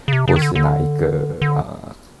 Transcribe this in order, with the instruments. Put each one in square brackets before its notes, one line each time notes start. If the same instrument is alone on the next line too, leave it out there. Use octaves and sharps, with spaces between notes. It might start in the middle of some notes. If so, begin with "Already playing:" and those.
[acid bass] C#3
C3
C#3
D#3
D3
D3
D3